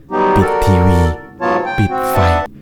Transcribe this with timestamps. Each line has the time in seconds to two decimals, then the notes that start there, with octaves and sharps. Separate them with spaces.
0.11 F#3 G3 B3 D#4 G4
0.41 F#4 A4 A#4 D5
1.41 G#2 F#3 B3 F4 C#5 A5
1.65 G5
1.90 C4 F#4
2.15 B3 D4 B4 E5 F#5 A5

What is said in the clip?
ปิดทีวีปิดไฟ